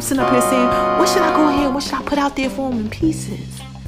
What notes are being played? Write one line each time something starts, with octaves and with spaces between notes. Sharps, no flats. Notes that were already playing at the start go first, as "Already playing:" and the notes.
B2 C#4 F4 D#5 F#5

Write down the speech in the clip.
sitting up here saying, what should I go ahead? What should I put out there for him in pieces?